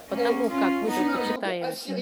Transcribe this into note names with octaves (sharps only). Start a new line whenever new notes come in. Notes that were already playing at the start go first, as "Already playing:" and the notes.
A#3 C#4
C#4 F4
B3 D#4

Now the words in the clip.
потому как мы предпочитаем